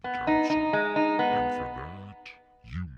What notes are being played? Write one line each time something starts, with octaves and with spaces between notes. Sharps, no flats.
B3
D#4
D#4
G#3
D#4
B3